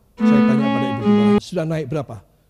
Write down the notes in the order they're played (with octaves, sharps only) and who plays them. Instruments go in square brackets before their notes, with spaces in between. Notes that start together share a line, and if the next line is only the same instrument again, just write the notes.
[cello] A3 [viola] B3
[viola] C#4
[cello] G#3 [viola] G#4